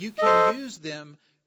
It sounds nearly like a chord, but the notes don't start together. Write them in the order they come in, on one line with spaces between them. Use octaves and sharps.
D#5 A4 C5